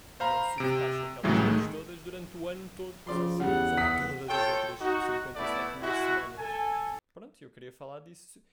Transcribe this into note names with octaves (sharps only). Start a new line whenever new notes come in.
C5 F5 A#5 B5
C3 D7
C2 A2 C#3 E3 F#3 G#3
D#3 G#3 A3
C#3 F3 D5 C6
E2 C#3 G3 F#5
E5 D#6 B6
F4 A4 C#5 G5
D#4 F#4
A3 B3 E4 A4 D5
G#3 E4 F#4
A4 G#5